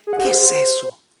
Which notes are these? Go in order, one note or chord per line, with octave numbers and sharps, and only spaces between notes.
G#4
F#5
G4
C5